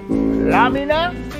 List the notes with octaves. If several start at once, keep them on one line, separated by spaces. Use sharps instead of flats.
A1